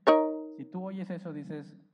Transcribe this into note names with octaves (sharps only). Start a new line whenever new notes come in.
D#4 A#4 C#5